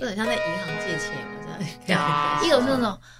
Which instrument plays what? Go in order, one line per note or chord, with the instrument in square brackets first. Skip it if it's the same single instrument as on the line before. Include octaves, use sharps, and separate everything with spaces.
[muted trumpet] A#4 [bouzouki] B4 D#5
[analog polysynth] G#3 G#4 [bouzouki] B3
[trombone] D3 [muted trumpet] D#4 [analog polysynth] F#5 A#5 B5
[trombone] A2 [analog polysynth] G#3 E5 F#6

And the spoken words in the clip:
就很像在银行借钱嘛，这样这样。一种是那种